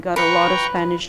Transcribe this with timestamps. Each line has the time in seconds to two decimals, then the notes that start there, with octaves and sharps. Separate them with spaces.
0.16 B4 G5 A#5 C#6